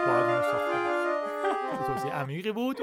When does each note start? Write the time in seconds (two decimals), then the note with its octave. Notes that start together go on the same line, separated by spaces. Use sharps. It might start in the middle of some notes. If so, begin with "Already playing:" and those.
Already playing: F4 D#5
0.08 D4
0.27 D4 F5
0.42 F5
0.47 G#4
0.56 F5
0.66 F4 G5
0.84 D4 F5
1.04 D4 D#5
1.23 G#4
1.43 G4
1.62 C4
1.80 G4
1.99 C4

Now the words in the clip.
باید اونو ساخته باشین. توصیه عمیقی بود.